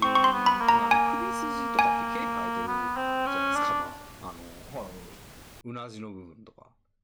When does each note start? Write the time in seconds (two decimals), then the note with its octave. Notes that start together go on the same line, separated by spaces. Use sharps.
0.02 C4 C#6
0.15 C#6
0.24 C6
0.32 B3
0.46 B5
0.61 A#3
0.69 A#5
0.91 G#5
1.79 G#5
2.67 B3
2.97 C4
3.26 C#4
3.56 D4